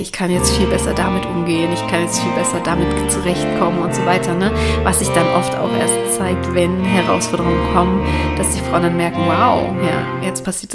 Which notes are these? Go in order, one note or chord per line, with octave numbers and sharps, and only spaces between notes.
D2 C3 G3 A#3 D4
A#2 G3 D4
A2 A3 C4 D#4
A#2 F3 C4 D#4
D2 D3 G3 A#3 D4
D3 A3 C4 F4
C3 D#3 A3
D#2 D3 A3
C3 G3 C4
A#2 G3 A#3 F4
F2 C3 F3
A#2 A3 D#4
D2 C3 F3 A#3 D#4
D#2 D3 F3 A3 D#4
C3 F3 C4
G2 F3 C4 F4
C3 F3 C4